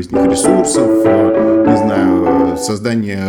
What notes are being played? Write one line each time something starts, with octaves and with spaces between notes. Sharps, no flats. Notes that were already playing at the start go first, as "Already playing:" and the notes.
C#4 G4 B4 D5 G5
B3 D4 A4 E5 G5
E4 A4 C#5
E4 A4 C#5 E5 G5
A3 E4 G4 C#5
D4 A4 C#5 F#5 A5
C#4 E4 G4
C#4 G4 B4 F#5 A5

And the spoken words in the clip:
из них ресурсов, э, не знаю, создание